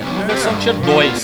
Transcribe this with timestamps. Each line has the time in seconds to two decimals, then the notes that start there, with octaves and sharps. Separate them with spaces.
0.01 B1
0.29 G4 E5
0.49 G2
0.83 F3
1.01 B3 F4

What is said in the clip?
Era uma Não, versão tier ah, 2.